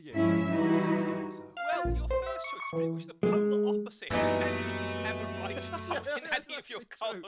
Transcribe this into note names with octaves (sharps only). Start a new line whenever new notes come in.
G#2 F3 C#4 E4 E5
E3 G3 D#4 E4 F#4
F5
F4
A#1
C5
E5
C#6
C#6
E3
G#3
F#2 A#2 E3 G3 A3 B3 D4 D#4